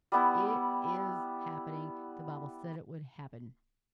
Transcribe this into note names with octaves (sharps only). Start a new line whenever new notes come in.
G3 B3 E4